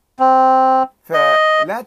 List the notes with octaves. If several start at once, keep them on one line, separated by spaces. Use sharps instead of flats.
C4
D#5